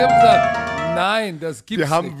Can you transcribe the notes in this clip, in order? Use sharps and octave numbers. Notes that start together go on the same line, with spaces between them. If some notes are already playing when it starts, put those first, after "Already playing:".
Already playing: E2 C#3 G3 A#3 G5
F5
E5
D5
C#5
A#4
D5
E5